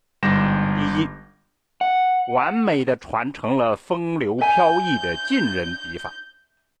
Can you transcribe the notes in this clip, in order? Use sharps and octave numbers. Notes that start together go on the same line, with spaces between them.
G1 G#2 G3 G4 A#6 E7
F#5
E5 G#5 G6